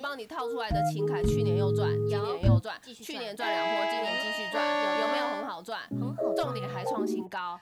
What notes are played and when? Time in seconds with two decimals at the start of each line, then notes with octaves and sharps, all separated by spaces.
0.40 A#4
0.71 D#3 F5
0.99 G#4
1.24 A2 D#3
2.43 A2 B3 D5
3.40 E4 G#4
4.05 D#5 A#5
4.54 D4 C#5
5.91 B2 G#3 C#4
6.18 E4 G#4 C#5 D#5 E5
6.43 C3 B4 D#6
6.84 A#4 C5 G5 A5
6.97 A3 A#3 D#4 F#4 G4